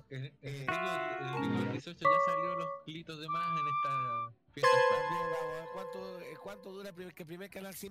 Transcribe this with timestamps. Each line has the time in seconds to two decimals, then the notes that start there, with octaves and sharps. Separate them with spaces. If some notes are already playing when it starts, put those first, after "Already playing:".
0.68 F4 F#4 E5
1.33 G#2 B2 C#4 A#4 G#5 A5
2.05 C#5 C#6 D6 B6
3.28 D6
4.63 B4 C5 A5 C6 G#6